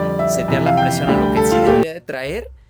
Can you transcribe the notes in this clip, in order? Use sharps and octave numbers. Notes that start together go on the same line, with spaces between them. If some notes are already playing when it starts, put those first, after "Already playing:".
Already playing: F2 D3 G3 D5
E5
F2 C3 E3
F5
G5
D2 D3 G3
A4
F4
A#2 A3 G4